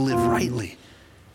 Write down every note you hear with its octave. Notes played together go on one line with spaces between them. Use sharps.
F#1 E2 B2 F4
B2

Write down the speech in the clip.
live rightly.